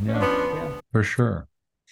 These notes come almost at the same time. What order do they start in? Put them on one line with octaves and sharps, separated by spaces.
C#4 D4 F3 B3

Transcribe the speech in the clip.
Yeah. Yeah. For sure.